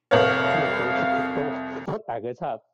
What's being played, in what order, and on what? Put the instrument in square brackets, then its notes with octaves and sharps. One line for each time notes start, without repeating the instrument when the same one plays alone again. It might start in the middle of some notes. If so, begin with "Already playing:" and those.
[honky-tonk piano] C2 F2 C#5 [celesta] B4 F#7 [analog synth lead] F5